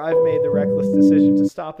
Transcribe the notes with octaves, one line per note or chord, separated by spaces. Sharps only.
B4
G3
D4